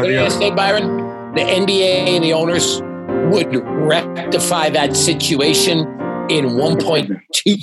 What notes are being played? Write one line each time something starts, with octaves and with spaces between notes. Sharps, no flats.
G2 F3 A#3
A#2 G3 A#3
A#2 A#3 F4
D3 F3 A#3 D4
G2 F3 C4 F4
A#2 G3 C4 F4
F3 C4 G4
F3 D4 F4
F2 D3 G3
C3 G3 A#3 G4
F3 A#3 D4 F4
A#2 G3 D4